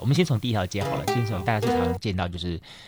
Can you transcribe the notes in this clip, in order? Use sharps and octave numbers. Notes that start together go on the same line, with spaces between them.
C#3 E3
G4
A#3 B3